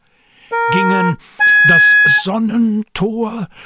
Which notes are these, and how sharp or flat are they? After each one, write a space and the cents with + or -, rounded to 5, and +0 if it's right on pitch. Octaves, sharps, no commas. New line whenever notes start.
A#4 -5
G#5 +20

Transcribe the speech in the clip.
gingen das Sonnentor